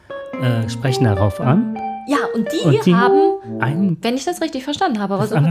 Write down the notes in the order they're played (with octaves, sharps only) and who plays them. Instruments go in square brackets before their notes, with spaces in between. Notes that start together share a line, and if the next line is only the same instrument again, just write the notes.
[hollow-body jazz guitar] C#5
C4
A#2
G4
D5
A3
G5
A#4
D5
[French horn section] G4
A2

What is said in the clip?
äh, sprechen darauf an. Ja, und die, und die haben, wenn ich das richtig verstanden habe, aber so habe